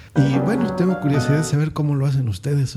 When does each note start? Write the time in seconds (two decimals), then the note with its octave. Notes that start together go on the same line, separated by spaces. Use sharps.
0.16 C#2 G3 A#3 B4 G6
0.33 C#3 F#3 B3 C#4 D4 G4
0.58 F#3
0.89 D4 F5
1.13 C#2 B2 A4 D#5 F#6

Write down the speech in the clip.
Y bueno, tengo curiosidad de saber cómo lo hacen ustedes.